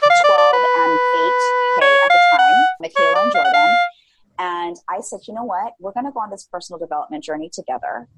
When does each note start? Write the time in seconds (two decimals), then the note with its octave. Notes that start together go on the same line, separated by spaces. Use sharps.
0.03 D5
0.10 F5
0.24 D5
0.38 D5
0.53 B4
1.82 C#5
2.10 F5
2.39 F#5
2.96 C#5
3.15 D5
3.35 F5
3.44 F#5
3.54 F5